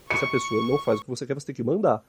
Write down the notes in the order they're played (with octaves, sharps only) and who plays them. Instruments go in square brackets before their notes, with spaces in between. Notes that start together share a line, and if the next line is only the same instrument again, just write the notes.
[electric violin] C#6 [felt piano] C#7